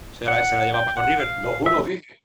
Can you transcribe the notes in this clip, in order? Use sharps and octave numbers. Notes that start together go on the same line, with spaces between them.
F#5
G5
F#5
F5
E5